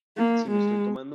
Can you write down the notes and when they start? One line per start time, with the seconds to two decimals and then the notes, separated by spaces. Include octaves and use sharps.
0.17 A#3
0.50 G#3